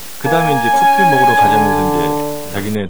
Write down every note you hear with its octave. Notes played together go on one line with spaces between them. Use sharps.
A#3 G#5
C#4
D3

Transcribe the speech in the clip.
그 다음에 이제 커피를 먹으러 가자면서 이제 자기네